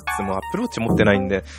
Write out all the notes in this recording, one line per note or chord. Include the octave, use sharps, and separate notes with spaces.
F#5 G#5 A5 C#6 D6
A#5
E2 G#2 C3 D#3 F3 F#3
C4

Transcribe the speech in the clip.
てもう Apple Watch 持ってないんで、